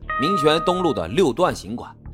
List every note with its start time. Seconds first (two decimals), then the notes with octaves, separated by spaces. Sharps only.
0.10 D#5